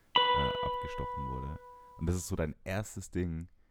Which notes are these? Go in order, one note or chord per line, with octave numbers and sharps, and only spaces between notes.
B4 B5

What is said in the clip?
äh, abgestochen wurde. Und das ist so dein erstes Ding